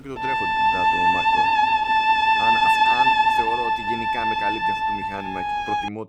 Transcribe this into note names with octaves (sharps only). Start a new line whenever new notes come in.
A5
A5
A5
G#5